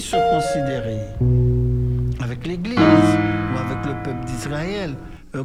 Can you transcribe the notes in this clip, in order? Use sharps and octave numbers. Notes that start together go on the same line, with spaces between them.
A#4 F5
C#5
B1 B2
G#2 E3 D#4